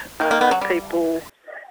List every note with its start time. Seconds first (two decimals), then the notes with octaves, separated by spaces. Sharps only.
0.21 A#3
0.31 A#3
0.41 B3
0.51 F#3
0.61 G3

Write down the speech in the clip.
uh, people